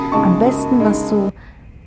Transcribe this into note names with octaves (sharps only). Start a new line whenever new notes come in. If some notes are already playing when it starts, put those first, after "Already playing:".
Already playing: F#2 C#3 A5 B5 D#6
C#3 G#3 D#4 A5 C#6
F#2
C#3 G#3 D#4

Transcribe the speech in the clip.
am besten, was so